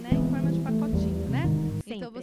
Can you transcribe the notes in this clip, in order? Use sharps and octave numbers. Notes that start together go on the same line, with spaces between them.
E3 G#3 B3 C4
E3 G3
A3
E2 G3
C3
G#2 D#3